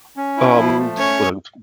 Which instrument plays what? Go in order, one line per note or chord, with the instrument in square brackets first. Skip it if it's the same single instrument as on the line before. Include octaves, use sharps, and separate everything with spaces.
[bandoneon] C#4
E4
F3
A3
[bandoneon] C#4 [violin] C#5